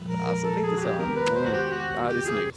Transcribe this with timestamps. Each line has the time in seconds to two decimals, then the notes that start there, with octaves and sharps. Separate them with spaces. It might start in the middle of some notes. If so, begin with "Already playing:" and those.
Already playing: A#2 F3 G#3
0.08 A#4
0.27 A#4
0.44 A4
0.63 G#4
0.76 F#4
0.81 G4
0.98 C3 D#3 G#3 B3 D4 A#4
1.16 B4
1.35 C5
1.45 F#4
1.53 G4
1.71 F#4
2.07 G4
2.25 G#4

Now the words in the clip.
alltså lite så här, mm. Ja det är snyggt.